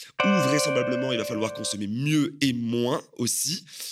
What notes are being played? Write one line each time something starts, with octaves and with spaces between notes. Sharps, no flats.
C5 D5 F#5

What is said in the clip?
où vraisemblablement il va falloir consommer mieux et moins aussi.